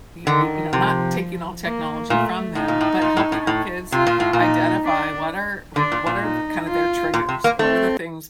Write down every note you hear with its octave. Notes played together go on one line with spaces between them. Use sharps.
D3 D#3
C3 F3
A#3
A#2 A3
A2 D#4
A#2
A2
A#2
A2
A2
A2
C3 F4
A#2
A2
A#2
D#4
D4
D3 D4
A#2
A#2
D#4
F4
A#2
C3
A#3
A3 C4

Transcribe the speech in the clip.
you know not taking all technology from them but helping our kids identify what are what are kind of their triggers what are the things